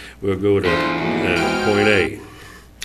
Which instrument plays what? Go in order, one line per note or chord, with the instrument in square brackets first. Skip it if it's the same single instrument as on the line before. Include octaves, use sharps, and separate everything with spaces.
[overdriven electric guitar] E2 [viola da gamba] D4 F4 A4 [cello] C5
[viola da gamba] F2 G#2 A4 [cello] A#3 F#4
[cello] G#3 F#4 [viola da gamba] B3 C5 [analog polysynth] G5 F6 D7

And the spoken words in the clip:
we'll go to uh, point A.